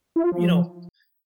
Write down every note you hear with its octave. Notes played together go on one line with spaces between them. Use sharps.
E4
F4
F3